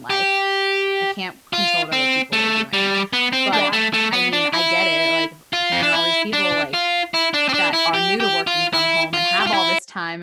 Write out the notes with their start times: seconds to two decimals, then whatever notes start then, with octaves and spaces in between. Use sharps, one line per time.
0.10 G4
1.53 F4
1.92 C4
2.33 A3
2.73 G3
3.13 B3
3.33 C4
3.53 D4
3.73 A3
3.93 A3
4.13 B3
4.33 D4
4.53 E4
5.53 F4
5.72 C4
5.83 D4
5.93 E4
6.33 D4
6.74 F4
7.14 E4
7.34 D4
7.49 C4
7.54 D4
7.73 E4
7.94 G4
8.20 G4
8.47 F4
8.73 E4
9.13 F4
9.40 G4
9.47 F4
9.54 E4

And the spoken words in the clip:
life. I can't control what other people are doing, but. Yeah. I mean, I get it. Like hearing all these people like that are new to working from home and have all this time.